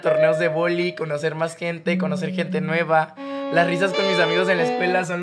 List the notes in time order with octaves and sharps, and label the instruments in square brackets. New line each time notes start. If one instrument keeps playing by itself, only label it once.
[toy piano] D#5
[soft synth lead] F#3
[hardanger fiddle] C#4
A4 D5
B3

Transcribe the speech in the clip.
torneos de boli, conocer más gente, conocer gente nueva. Las risas con mis amigos en la escuela son